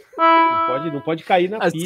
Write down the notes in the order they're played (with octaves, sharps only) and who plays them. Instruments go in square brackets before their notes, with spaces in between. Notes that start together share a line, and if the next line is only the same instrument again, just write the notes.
[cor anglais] E4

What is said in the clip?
Não pode, não pode cair na A pilha.